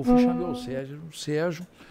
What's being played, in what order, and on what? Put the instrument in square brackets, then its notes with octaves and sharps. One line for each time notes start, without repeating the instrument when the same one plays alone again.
[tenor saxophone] B3